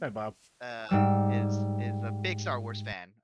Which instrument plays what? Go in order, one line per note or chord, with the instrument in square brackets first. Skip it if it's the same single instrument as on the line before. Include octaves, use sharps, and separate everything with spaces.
[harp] G#2 G3 E6